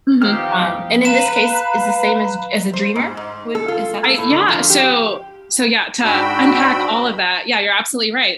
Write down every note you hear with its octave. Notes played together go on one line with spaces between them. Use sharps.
D#3 F3 B3 C4 D#4 G4 F5 F6
F2 A2
B4 F5 A#5 E7
C5
G#2
G#2
A4
F4
A4
A2
D3
F3
G4
G#2 D4 F#4 G5 B5 E6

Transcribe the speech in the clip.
Mhm. Um, and in this case, is the same as as a dreamer. Would is that? I, yeah. So so yeah, to unpack all of that, yeah, you're absolutely right.